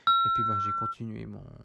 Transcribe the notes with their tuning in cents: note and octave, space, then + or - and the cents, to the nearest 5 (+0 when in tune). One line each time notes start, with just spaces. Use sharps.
E6 +40